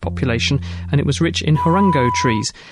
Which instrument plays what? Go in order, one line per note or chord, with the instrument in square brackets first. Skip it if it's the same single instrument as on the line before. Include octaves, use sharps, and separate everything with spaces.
[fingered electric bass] F2
[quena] B5